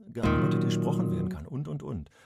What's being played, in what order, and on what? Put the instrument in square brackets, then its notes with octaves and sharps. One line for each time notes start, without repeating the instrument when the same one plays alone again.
[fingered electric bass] D#2 G#3 [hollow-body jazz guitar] A#2 D#3
[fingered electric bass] F#3